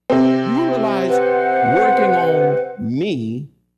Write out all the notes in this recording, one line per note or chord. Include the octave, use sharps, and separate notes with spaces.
C3 C4
B4 C5 F#5